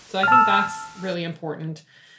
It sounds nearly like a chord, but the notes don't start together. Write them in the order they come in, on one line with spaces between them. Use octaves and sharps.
F6 A5 E6